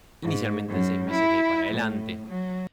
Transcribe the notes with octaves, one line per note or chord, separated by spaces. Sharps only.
G#2
F#2
E4
A2
F#3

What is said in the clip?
inicialmente en seis meses de ahí para adelante.